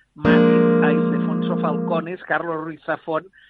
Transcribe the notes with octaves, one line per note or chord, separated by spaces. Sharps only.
F3 G#3 A#3 D4 A#4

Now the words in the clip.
matin a Ildefonso Falcones, Carlos Ruiz Zafón